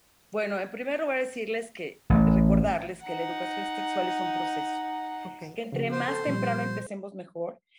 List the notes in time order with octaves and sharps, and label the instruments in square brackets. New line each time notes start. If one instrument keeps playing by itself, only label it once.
[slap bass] A1
[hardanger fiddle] D#4 F#5
[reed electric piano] C#3 F3 F#4
[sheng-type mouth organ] C5
[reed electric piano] A4
A#2 F3 G3